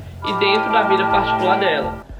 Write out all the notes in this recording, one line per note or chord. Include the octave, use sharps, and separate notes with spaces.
A2 G4 D#5 A5 B5 D6 F6